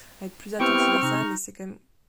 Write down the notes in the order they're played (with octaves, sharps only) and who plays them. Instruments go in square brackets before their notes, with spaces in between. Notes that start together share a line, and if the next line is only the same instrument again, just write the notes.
[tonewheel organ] B3 E4 G4 [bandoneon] C4 [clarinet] G5 [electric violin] C#6 F6
[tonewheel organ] C3 [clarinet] D#4